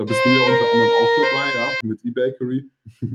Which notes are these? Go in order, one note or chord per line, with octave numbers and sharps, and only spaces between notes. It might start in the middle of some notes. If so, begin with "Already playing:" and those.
C5
A#4
C5